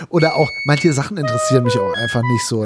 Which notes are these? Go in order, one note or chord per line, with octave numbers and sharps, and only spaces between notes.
C#7
D#5
B4
G#6
B5